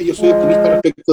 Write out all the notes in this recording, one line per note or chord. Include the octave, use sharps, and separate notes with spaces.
F3 G#3 F4 D#5